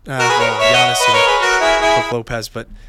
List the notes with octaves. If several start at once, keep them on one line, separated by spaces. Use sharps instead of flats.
F#4 A#4
G#4 B4
A#4 C#5
C#5 E5
D#5 F#5
B4 D#5
A#4 C#5
G#4 B4
F#4 A#4
E4 G#4
E4 G#4